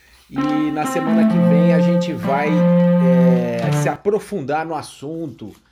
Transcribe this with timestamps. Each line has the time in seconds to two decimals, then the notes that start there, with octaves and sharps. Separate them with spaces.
0.38 C4
0.84 C4
1.07 A3
1.30 F3
2.24 G3
2.47 F3
3.63 D3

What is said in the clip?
E na semana que vem a gente vai é, se aprofundar no assunto,